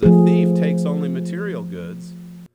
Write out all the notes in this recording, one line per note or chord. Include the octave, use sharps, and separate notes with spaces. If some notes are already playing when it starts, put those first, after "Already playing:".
F3 A3 G#4